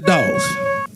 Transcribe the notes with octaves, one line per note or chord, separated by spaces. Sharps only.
C#5
C#5
C#5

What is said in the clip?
dogs.